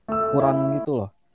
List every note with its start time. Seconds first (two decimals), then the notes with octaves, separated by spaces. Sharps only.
0.08 A3 E6
0.40 E4